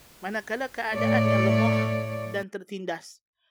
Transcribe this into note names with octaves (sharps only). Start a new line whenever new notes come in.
A2 A3 C#5 D5